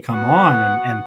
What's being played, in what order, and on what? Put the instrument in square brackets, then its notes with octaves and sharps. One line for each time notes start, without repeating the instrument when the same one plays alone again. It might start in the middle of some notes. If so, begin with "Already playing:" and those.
[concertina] B3 F#4 [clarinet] F#5